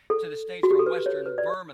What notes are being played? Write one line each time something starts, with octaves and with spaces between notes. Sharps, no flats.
A4
F#4
G4
A4
B4
C#5
B4
D5